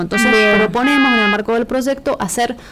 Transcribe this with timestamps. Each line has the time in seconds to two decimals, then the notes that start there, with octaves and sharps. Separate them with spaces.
0.14 G4
0.84 G#4